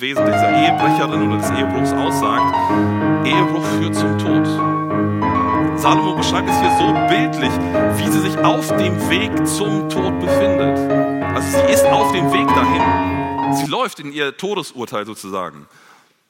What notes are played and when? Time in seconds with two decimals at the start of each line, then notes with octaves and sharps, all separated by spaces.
0.16 G#2 D#5
0.33 F5
0.48 D#3 F5
0.64 F#5
0.80 D#3 G#5
1.12 G#2
1.43 F#2
1.74 C#3
2.06 C#3 A#5
2.22 C#6
2.38 F#2 B5
2.53 A#5
2.69 G#2
3.01 D#3
3.32 D#3 B5
3.64 G#2
3.96 G#2
4.27 D#3
4.59 D#3 C#6
4.90 G#2
5.22 F2 B5
5.35 C#6
5.48 B5
5.53 D#3
5.85 D#3 A#5
6.17 F2
6.48 F2 G#5
6.64 G#5
6.79 D#3 G#5
6.95 F5
7.11 D#3
7.43 F2
7.74 G#2 D#5
8.06 D#3
8.37 D#3 D#5
8.69 G#2 D#5
9.00 F2
9.32 D#3
9.64 D#3
9.96 F2
10.27 F#2 C#5
10.58 C#3
10.90 C#3 D#5
11.21 F#2
11.53 F2 C#5
11.69 C#5
11.84 C#3 G#5
12.00 B5
12.16 C#3
12.32 C#6
12.48 F2 B5
12.63 B5
12.79 F#2 A#5
13.11 C#3
13.38 A#5
13.43 C#3 G#5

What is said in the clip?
Wesen dieser Ehebrecherin oder des Ehebruchs aussagt. Ehebruch führt zum Tod. Salomo beschreibt es hier so bildlich, wie sie sich auf dem Weg zum Tod befindet. Also sie ist auf dem Weg dahin. Sie läuft in ihr Todesurteil sozusagen.